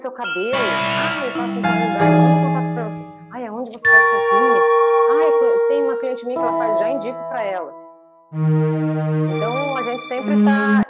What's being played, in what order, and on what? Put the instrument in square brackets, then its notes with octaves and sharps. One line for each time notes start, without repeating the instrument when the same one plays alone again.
[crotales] F6 E7 F#7
[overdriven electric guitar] G3 E4 [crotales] C#6 D#7
[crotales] F7
[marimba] G3 E4
[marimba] F3 F6 A6 [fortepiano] F5 G#5
[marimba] E3 D#4 [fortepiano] G#4 D5 G#5
[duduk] A#4 [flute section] G5 C#6 [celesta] A6
[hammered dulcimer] E3 E4
[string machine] D#3
D6
G#3